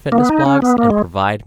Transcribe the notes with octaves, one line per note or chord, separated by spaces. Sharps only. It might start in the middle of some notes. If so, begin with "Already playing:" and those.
A#3
B3
D#4
C#4
B3
A#3
G#3